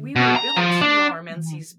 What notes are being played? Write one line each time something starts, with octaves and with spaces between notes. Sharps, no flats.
B2
A#5
F3
D4